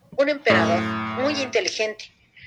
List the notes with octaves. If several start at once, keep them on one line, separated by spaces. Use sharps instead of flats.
F#2 A2